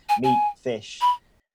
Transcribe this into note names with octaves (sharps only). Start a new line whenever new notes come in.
G#5
G#5
B5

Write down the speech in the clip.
meat, fish.